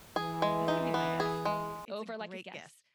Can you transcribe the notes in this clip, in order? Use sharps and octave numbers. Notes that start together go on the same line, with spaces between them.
E3 G#4
G#3
D#4
B3
G#4
G#3